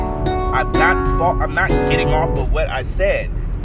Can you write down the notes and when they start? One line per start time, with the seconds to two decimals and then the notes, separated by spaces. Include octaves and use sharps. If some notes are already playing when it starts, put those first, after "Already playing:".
Already playing: F#3 A3 D4
0.26 F#4
0.74 F#3 C#4 F#4
1.69 C#3 F#3 B3 D4 G#4
1.93 A4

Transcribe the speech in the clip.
I'm not I'm not getting off of what I said.